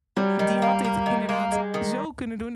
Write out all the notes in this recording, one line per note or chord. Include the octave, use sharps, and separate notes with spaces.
F#3 G3
D#3
A#3
A#3
D#3
A#3
G#3
D#3